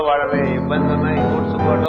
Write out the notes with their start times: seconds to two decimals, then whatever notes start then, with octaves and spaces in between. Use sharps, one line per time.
0.23 C5
0.32 F2 C#3 F3 A3 C#5
0.74 F2 C#3 F3 A3
1.17 G2 E3 G#3 B3 F#5
1.59 G2 E3 G#3 B3 G5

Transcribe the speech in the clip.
వాళ్ళని ఇబ్బంది ఉన్నా ఇముడ్చుకోవటం